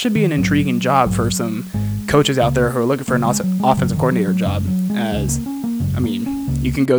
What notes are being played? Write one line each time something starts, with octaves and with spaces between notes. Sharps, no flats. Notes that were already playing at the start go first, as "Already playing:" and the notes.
D#3
A#1 G#2 F#3
A#1 G#2 F#3
G#1 G#2 G#3
C#2 C#3 A#3
F#1 F#2 C#3 A#3
G#3
F#3
G#3
G#1 F#2 C#3 F#3
D#3
F#3
F#3
F#1 F#2 C#3 G#3
F#3
G#3
C#2 C#3 G#3
A#3
C#4
A#3
G#1 F#2 C#3 G#3
A#3
C#4
C#2 C#3 A#3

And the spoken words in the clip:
should be an intriguing job for some coaches out there who are looking for an offensive coordinator job. As I mean, you can go